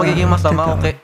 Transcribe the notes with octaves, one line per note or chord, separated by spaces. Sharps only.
F#2 E3
F#1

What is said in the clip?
magiging masama. Totoo. Okay.